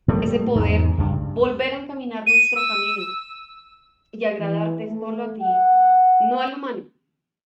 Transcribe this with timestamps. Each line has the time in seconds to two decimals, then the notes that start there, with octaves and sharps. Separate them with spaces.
0.08 A2 G3 A3 A#3
0.55 E2 G#2
0.98 C#2 G2
2.27 D#7
2.56 E6
2.98 E6
4.39 E3
4.90 A3
5.41 F#5